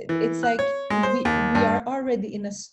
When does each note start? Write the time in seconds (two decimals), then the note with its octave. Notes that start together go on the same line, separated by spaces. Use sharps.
0.09 E3
0.43 F#6
0.59 C#5
0.90 G#3
1.03 C5
1.25 D#2
1.55 G2